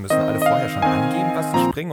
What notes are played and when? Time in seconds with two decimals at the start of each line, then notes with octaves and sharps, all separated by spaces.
0.10 D#3 C4 D#5
0.42 D#5
0.46 F5
0.82 D#3 C4 G#5
1.54 A#2 F3 C4 A#5